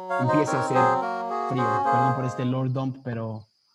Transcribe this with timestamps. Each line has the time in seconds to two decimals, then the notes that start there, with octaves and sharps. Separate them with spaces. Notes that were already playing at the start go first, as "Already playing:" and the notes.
Already playing: F#3
0.10 C#5 F5
0.19 D#4
0.28 C5 D#5
0.47 C4 A#4 C#5
0.74 F#3 G#4 C5
1.02 A#3 F#4 A#4
1.30 F#4 G#4
1.57 C#4 G#4 C5
1.85 A#3 G#4 C5
2.13 G#3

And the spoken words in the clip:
empieza a ser frío. Perdón por este Lord Dump, pero